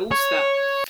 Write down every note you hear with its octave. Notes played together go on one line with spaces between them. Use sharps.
C#5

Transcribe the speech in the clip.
gusta.